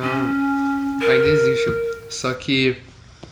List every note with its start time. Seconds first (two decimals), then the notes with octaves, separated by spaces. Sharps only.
0.03 C#4
1.01 A#4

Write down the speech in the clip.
Não, ainda existe. Só que,